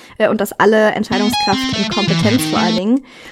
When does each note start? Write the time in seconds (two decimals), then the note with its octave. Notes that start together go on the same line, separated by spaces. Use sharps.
1.13 B3
1.34 G#5
1.53 C4
1.73 A3
1.92 F4
2.08 E3
2.23 A2
2.38 D#3
2.56 A3